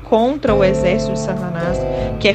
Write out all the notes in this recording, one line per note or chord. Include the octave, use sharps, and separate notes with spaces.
A3 C4 C5
B2 C4 E4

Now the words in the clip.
contra o exército de Satanás, que é